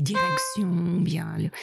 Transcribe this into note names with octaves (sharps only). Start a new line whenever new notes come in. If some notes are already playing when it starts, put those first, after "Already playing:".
C5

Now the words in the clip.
directions, bien